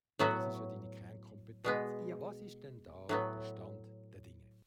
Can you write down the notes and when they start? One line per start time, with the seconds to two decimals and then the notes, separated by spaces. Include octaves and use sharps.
0.19 A2 F#3 B3 F#4
1.64 B2 G#3 B3
3.09 A2 F#3 B3